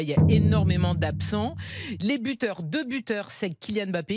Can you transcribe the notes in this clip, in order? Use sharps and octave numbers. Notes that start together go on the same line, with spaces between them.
F#1 E2 G2 D#3